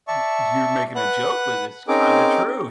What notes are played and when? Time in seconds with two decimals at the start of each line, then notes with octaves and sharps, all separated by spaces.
0.08 D5 E5 A5 C#6
0.95 B4 F#5 F#6
1.88 C4 C#4 D#4 G#4 A#4 D6